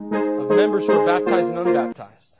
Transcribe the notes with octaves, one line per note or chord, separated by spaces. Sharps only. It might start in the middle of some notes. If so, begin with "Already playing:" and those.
Already playing: G#3 D#4
G#3 D#4 G#4 C5
G#3 D#4 G#4 C5
G#3 D#4 G#4 C5
A#3 F4 C5
A#3 F4 C5